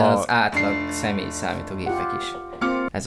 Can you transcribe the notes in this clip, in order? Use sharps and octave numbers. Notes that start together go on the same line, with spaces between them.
F1 D4 C7
F4 G4 F#5
A#3 C4 F4 D6 F6 C#7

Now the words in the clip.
a... az átlag személy számítógépek is. Ez